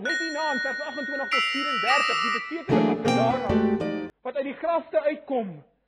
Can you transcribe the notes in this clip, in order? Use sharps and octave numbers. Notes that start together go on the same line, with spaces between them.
F#6 A#6
E6 B6 C7 D7 F7
D6 D#6 A#6 B6 D7 E7
E3 F#3 A3 A#3 D4 G#4
B2 A#3 C4 G#4 A4 G5
B4
G#3 A3 F#4 G4 D5
F3 D#4 D5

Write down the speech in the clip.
Net hierna in vers 28 tot 34, die besetene van Gadara wat uit die grafte uitkom